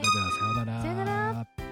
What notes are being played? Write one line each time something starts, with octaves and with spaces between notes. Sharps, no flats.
D#6